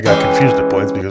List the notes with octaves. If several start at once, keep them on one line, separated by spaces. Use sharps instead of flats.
E3 G#3 C#4 G4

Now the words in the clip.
got confused at points because